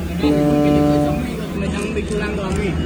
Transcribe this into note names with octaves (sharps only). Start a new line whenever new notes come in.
D3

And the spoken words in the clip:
Porque yo soy su amigo, me están vinculando a mí,